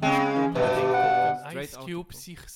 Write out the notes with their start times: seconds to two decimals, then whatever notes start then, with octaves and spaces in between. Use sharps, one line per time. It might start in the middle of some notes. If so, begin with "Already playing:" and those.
0.02 C#3 G#3 C4
0.34 C#4
0.55 G2 B2 B4
0.76 G4
0.94 F#5